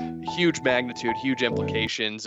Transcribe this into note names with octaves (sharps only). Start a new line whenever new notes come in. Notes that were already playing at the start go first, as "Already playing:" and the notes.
Already playing: E2 E3 B3 F#5
A5
A5
A5
F#2 D3 B3